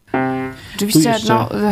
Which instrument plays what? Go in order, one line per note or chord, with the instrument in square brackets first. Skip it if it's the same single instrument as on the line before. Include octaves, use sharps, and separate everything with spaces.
[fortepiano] C3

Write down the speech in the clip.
Oczywiście no,